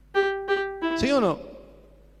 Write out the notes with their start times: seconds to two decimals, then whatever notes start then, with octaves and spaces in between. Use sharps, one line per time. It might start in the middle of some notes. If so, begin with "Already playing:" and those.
0.15 G4
0.48 G4
0.82 E4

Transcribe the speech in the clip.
¿Sí o no?